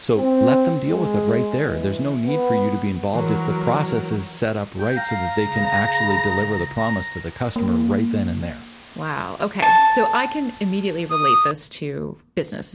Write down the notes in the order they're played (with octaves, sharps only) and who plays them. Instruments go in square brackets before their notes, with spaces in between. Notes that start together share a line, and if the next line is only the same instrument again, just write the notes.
[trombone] C4
G#3
E3
B3
[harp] E3 G#3 C6 [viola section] F#3 A#4
[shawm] G5
[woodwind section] F5 [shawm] A#5
[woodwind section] C#3
[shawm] A#5
[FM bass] A#3
[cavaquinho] A5
[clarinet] D#6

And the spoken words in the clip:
So let them deal with it right there. There's no need for you to be involved if the process is set up right so that they can actually deliver the promise to the customer right then and there. Wow. Okay. So I can immediately relate this to business.